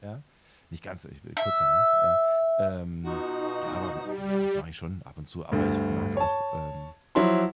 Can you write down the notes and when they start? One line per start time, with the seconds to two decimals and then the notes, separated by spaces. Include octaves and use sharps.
1.37 E5
3.05 B2 D#4 F4 F#4
4.04 G3
5.52 D2 G2
6.17 C#5 A5
7.15 F3 F#3 E4 C6